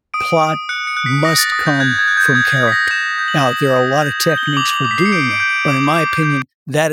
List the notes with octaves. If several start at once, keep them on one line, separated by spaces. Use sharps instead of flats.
D#6 D7
D#6
F#6 C#7
C#7
F#6
B6
D#6 A#6
A6
D#6
G6
F#6 G#6
G#6
F#6
G6
D#6 G#6
D#6 B6
A#6
G6 E7
G6
F#7
D#6
D#6
G6
G6
G7
F#7
D6 F7
D6
B6
C7
C#7
G6 D7
D7
G6
D7
D6
D6
G6